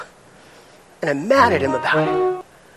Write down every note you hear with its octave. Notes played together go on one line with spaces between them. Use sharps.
F#2
D#4
D#3
F#4